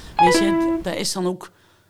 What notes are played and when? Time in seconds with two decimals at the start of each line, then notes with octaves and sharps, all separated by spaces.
0.19 G#5
0.27 B4
0.34 E4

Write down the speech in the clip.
weet je, daar is dan ook